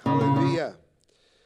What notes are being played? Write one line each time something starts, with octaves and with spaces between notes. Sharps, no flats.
C#3
C#3
C#3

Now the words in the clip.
Hallelujah.